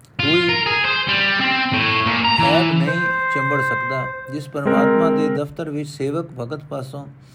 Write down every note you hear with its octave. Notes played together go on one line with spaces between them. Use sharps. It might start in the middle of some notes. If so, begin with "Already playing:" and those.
F4
A#4
G#4
C5
G3
C4
A2
A#2
A#5
E3
C5
G#3 C4 A#4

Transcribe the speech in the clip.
ਕੋਈ ਐਬ ਨਹੀਂ ਚੰਬੜ ਸਕਦਾ, ਜਿਸ ਪਰਮਾਤਮਾ ਦੇ ਦਫ਼ਤਰ ਵਿੱਚ ਸੇਵਕ ਭਗਤ ਪਾਸੋਂ